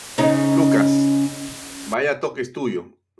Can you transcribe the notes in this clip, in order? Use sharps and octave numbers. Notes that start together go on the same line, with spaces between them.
C#3 C#4 D#4